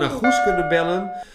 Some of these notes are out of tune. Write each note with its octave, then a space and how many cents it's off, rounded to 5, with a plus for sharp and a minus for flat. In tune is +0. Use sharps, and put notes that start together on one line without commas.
D5 +0 F#5 -45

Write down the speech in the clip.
naar Goes kunnen bellen,